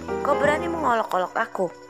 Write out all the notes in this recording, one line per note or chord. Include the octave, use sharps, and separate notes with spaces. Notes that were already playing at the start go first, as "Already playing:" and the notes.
Already playing: E2 E3
G3 G4 A#4
G#4 C5
E2
G#4 C5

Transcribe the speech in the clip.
kau berani mengolok-olok aku.